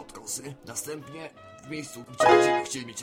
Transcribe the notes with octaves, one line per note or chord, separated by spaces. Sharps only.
F4 G#4 B4 D#5 G#5